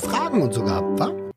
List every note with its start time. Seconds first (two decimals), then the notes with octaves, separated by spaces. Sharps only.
0.02 G2 B4
0.31 G3
0.60 G2
0.88 G2